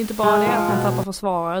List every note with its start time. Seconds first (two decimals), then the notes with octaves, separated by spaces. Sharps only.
0.23 G#3
0.46 F3
0.68 B2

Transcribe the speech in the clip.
inte bara det att man tappar försvarare